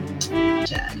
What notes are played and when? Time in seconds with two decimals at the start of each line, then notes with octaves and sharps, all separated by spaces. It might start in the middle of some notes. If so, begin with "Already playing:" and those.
Already playing: F#2 D3 G3
0.31 E4 G4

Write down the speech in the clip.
Chale.